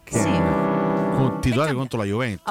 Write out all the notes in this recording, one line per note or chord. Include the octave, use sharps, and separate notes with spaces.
C3 D#3 E3 G3 C#4 D4